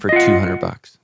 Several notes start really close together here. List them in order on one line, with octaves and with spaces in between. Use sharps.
D#5 F4 F#5